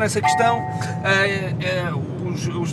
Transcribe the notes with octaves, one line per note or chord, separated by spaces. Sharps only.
F#5 A5 D6 A#6 C7